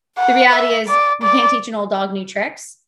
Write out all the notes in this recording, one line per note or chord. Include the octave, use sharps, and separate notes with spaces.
F#5
E5
D5
D5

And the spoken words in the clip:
the reality is you can't teach an old dog new tricks.